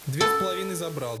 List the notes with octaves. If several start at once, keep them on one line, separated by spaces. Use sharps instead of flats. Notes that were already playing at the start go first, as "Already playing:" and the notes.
A4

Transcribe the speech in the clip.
Две с половиной забрал,